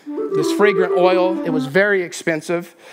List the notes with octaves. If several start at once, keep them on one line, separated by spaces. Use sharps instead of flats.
D4
A4
G4
E4
G4
A4
G4
F4
E4
E4
D4
C4